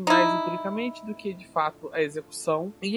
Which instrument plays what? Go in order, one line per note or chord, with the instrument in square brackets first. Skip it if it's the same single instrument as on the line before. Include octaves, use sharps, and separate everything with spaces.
[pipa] D#4 E4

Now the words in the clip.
mais empiricamente do que, de fato, a execução. E